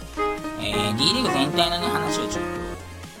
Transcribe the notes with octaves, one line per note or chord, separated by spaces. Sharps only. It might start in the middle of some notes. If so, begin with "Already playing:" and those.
D#4 G#4
D#4
A#2 G#4
G#3
F3 F#4
F3
G#3 G#4
D#4
F3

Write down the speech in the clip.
えー、D リーグ全体のね、話はちょっと、